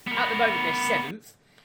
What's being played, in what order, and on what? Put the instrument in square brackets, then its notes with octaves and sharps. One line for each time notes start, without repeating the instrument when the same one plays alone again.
[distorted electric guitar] B3 A#4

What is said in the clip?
at the moment they're seventh.